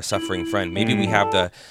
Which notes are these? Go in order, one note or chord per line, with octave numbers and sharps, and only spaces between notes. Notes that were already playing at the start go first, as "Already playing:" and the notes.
E4 D7 F#7
G3
A4